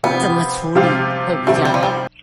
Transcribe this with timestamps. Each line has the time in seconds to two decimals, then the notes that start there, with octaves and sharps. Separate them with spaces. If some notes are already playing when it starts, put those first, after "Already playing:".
0.03 C3 F3 B3 C4 F4
0.75 C3 F3 C4 F4
1.47 C3 F3 A3 C4 F4
1.65 G3
1.74 F3
1.83 G3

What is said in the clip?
怎么处理会比较好？